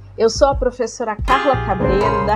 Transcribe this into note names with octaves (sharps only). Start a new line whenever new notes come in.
F4 G4 G#4
D2 G#2 B3 C4 C5
C#3 C#4 A#4 C5 B5 C6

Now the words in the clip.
Eu sou a professora Carla Cabreiro, da